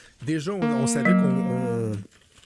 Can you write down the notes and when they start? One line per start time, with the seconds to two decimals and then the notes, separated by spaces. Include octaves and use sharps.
0.62 A#3
1.05 F#3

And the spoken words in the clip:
déjà, on, savait qu'on on,